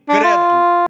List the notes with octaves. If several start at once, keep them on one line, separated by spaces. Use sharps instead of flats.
D4
F4